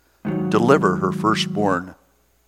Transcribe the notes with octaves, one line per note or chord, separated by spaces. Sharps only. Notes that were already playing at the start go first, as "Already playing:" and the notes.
G#2 D#3 F#3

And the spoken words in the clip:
deliver her firstborn